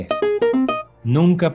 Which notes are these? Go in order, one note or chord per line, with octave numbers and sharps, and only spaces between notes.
D#5
G#4
A#4
C4
D#5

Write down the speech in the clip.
es. Nunca